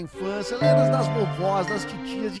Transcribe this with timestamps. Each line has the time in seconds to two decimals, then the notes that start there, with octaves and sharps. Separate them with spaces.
0.12 C#4 G4 B4
0.61 D3 B3 G4 C5 D#5 E5
0.91 D5 F5 C6
1.68 C4 A#4 A#6